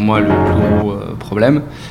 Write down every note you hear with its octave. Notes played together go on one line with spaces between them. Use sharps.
F#1 D#3 D#4
F#2 C#3 F#3
F2
C#3 F3 G#3